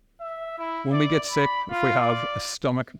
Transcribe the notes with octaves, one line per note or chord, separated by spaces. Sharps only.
E5
E4
D5
B5
F4
D5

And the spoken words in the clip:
When we get sick, if we have a stomach